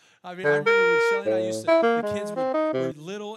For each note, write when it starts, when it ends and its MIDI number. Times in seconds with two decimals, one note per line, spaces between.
0.44 0.59 50
0.66 1.17 70
1.26 1.61 45
1.68 1.78 64
1.83 2.01 58
2.03 2.32 56
2.36 2.49 60
2.54 2.72 63
2.73 2.89 48